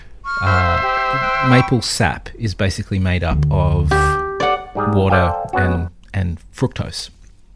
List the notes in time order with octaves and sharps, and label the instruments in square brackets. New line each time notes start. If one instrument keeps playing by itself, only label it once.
[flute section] C#6 F6
[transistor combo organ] C5 E5
[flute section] G4
G5 C6 F#6
G5 B5 C#6
[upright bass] D2
[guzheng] G4
D5 F#5
[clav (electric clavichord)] G#2 G3 G#4
A4 C5 D5 F5 G5 G#5
G#3 B3 C#4 F#4